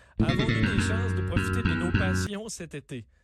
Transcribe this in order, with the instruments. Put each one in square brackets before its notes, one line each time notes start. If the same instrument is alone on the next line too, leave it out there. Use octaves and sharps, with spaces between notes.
[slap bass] A2
B2
B2
A2
F#2
F#2
F#2
E2
F#2